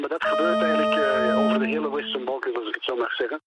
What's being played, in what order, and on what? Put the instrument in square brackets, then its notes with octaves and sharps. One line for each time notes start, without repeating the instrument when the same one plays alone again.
[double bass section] A3 [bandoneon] D#5